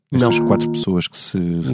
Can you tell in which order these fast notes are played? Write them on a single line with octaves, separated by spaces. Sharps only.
F4 D#3 A#3